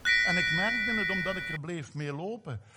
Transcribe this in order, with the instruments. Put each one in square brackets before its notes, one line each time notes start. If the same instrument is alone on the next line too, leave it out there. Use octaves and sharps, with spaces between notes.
[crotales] F#6 A#6 B6 D7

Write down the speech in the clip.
En ik merkte het omdat ik er bleef mee lopen.